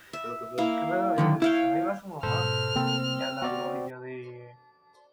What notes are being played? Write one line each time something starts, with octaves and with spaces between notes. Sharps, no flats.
E5
A#3 E4 F5
D3 D#3 F#3
E4 C#5 F5 G5
G#2 B2 A4 C5 F6
C3 A#3 C4
B3 F#4 D5